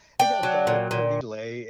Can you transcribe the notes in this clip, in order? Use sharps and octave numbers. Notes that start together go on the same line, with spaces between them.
D4 G5
F#3
A#2
A#2